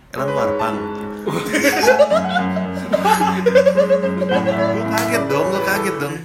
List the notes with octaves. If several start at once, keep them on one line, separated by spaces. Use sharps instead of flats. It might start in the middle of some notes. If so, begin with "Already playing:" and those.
G#3 C#5
B4
C#5
G#2
A5
G#2
G#2
G#3
G#2
F#5
A3 G#5
F#2
F#5
F#2
F#2
F#2
F#2
F#2
G#3
F#2
A2 F#5
E5
A2
E5
A2
E5
E5
C#3 D5
B4
C#5
E2
B4
E2
A4